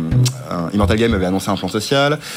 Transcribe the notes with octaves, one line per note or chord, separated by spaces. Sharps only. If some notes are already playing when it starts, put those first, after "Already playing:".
B2
F2
E2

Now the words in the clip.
Immortal Game avait annoncé un plan social.